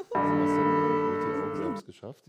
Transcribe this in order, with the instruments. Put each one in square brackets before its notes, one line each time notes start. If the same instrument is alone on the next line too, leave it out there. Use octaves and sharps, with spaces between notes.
[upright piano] G2 [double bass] D#3 A#3 [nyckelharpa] A4 [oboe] B5